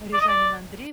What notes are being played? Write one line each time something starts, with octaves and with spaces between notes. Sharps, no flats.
D5
D#5
D5